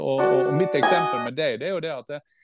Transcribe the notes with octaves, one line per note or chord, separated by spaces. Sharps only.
D4 F#4 A5
D#5 G#5